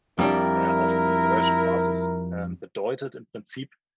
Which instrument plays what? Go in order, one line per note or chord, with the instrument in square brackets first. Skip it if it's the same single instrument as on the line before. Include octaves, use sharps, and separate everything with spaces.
[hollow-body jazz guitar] F2 G3 D4 [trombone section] E4 A#4